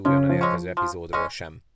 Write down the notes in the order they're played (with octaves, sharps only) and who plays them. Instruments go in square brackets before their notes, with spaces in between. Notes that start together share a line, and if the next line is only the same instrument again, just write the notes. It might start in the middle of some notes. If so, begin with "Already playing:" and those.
[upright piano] C#3 C#4 [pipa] F3
[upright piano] F3 F4
[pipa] G#3 C#4
F3
G#3 C#4